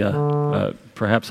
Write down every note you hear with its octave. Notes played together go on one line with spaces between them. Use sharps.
D3